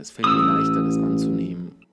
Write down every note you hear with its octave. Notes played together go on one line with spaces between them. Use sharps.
A1 D#6 E6